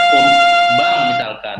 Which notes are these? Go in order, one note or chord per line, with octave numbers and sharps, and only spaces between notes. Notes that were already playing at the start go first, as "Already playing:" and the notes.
Already playing: F5